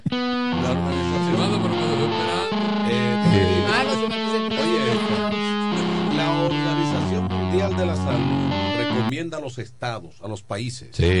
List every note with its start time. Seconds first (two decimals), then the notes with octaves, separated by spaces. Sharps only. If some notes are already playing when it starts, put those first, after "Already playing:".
0.12 B3
0.52 F2
0.92 F3
1.32 A2
1.72 F4
2.12 A4
2.52 G#3
2.92 G#3
3.31 G#4
3.71 A3
4.11 A3
4.51 A3
4.91 G#3
5.32 G#3
5.72 F3
6.11 D3
6.51 D3
6.91 F#2
7.30 F#2
7.71 F#2
8.10 C#3
8.51 D4
8.90 A2